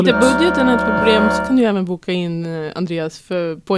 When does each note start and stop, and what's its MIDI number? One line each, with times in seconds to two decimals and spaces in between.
0.09 1.59 38
0.09 1.59 54
0.09 1.59 63
0.09 1.59 74
0.09 1.59 89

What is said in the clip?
inte budgeten är ett problem så kan du även boka in eh, Andreas för, på